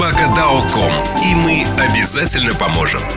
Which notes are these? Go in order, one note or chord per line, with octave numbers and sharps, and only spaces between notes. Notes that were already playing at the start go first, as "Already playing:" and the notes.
F2 E3 A5
C6
F2 E3 A#5
E2 D3 D5
A#5
E2 D3 A5
C2 C3 E3
C3 E3 A#5